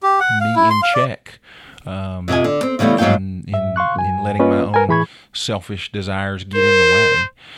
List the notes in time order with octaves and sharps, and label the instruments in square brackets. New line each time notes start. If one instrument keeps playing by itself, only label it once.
[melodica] G4
F#5
F5
E4
C6
F5
D5
[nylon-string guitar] F2 C3 D#5 G#5
D3
C4
C#3 E3 G3 A3 B3
G#2 F#3 A#3 F5 G5
[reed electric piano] G#2 E5
F5 C6 C#6 F#6
F#2 G#5
A#3 C#4 F4 B4 D#5
A#4 B4 G#5
A2 E3 G#4 B5 C#6 G#6
[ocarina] A#4 [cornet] C5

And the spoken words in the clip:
me in check. Um, in in in letting my own selfish desires get in the way.